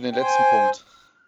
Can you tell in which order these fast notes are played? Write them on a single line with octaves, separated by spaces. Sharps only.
G5 C5 G#5